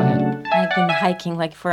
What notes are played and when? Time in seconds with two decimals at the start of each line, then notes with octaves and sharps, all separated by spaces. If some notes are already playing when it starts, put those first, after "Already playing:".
Already playing: C#3 F#3 A3 D4 F#5 A5
0.45 A5
0.51 E5 G#5
0.71 D5 F#5
0.89 E5 G#5